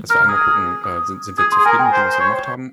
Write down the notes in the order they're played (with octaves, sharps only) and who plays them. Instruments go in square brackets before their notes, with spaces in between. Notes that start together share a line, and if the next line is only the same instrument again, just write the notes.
[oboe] A#4 [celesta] F6
[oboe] G#4 [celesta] D#6
[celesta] D#6
[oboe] G#4 [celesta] D#6
[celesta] C6
[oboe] G#4
[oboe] A#4 [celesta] G#5
[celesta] G5
[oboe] C5
C5
C#5